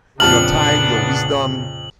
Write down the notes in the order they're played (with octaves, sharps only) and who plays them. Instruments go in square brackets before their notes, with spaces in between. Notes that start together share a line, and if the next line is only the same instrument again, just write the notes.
[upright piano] F2 A5 F6 [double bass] A#2 C#3 [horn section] B3 D4 [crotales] F#7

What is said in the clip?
your time, your wisdom,